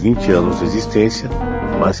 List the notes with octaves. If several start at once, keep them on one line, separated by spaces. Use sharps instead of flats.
G3
G#3
A3
A#3
A#3
B3
A#3
G#3
G3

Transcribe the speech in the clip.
20 anos de existência, mas